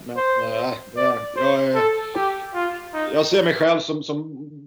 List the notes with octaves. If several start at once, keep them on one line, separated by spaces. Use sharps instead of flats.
C5
D5
C5
A4
G4
F4
D#4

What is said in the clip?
men uh, det, jag, jag ser mig själv som, som